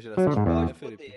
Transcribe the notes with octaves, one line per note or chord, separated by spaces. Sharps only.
F#3
D3
G#2
E2